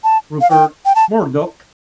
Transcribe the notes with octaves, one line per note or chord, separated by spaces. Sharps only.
A5
F5
G5
G5
A5